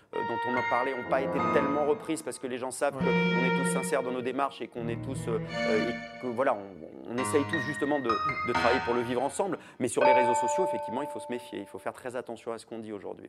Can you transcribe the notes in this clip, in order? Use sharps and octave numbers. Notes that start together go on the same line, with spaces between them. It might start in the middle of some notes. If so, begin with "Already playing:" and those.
A#4 A#5
F6 C7
F2 G#2 E3
A2 A#3 A5 D#6 C7
F3 F#3 A#4
A#1 D#2
E3
A#3 D5 F5 F#6 C#7
G#2
A#6
D#6
C7
E2
D5 A5